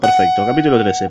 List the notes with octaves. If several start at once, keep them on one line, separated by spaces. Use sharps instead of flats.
F#5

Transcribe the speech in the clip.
Perfecto. Capítulo 13,